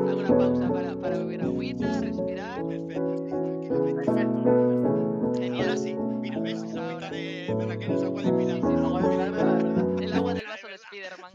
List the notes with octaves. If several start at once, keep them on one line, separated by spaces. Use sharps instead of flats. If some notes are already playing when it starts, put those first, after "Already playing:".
Already playing: C#3 F#3 B3 A4
E2 B2 B3 A4 C#5
F#3 C#4 A4 C#5
E3 A3 F#4 C#5
C#2 B2 F#3
E2 C#3 F#3 A3 C#4
F#3 C#4 A4 C#5
E3 C#4 A4
E3 C#4 F#4 B4
E3 C#4 F#4
C#3 E3 B3
B2 A3 E4
B2 B3 A4
C#3 E3 A3 C#4
B2 B3 A4
C#3 A3 C#4 F#4 C#5
B2 A3 C#4 A4
E3 A3 E4 C#5
E3 B3 E4
E3 C#4 A4
A2 F#3 B3 A4 C#5
C#3 F#3 C#4 E4 B4
B2 F#3 B3 E4
E2 E3 C#4
F#3 C#4 A4 C#5
E3 A3 C#4 F#4
F#2 F#3 B3
F#2 F#3 B3 F#4 A4